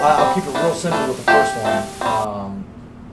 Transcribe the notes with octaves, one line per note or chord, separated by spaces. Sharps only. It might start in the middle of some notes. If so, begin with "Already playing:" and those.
Already playing: G4
G3 C4
E3 A3 D4
E3 A3 D4
F3 A3 C4 G4
F3 A3 C4
G3 C4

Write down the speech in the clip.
I- I'll keep it real simple with the first one. Um,